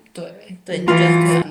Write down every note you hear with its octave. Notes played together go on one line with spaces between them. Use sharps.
E3 F4